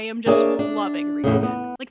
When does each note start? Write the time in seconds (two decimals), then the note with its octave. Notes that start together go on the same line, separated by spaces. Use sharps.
0.26 A#3 D4 G#4 C#5 E5
0.59 D4
1.24 E2 A2 C#3
1.43 B3